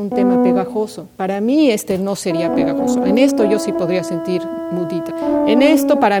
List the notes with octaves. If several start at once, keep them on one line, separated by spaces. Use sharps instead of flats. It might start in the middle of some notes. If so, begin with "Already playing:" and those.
B3
E4
B3
C#4
B3
B3
C#4
E4
E4
D4
C#4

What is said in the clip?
un tema pegajoso, para mí este no sería pegajoso, en esto yo sí podría sentir mudita, en esto para